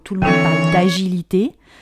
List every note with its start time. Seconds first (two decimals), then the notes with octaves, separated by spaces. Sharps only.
0.22 D3 E3 C4 A4 C#5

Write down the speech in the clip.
tout le monde parle d'agilité